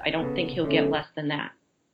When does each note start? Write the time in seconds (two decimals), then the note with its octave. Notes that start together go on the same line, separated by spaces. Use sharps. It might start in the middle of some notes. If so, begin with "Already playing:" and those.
0.18 C#3 B3 A4
0.64 B1 D3 A3 C#4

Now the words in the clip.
I don't think he'll get less than that.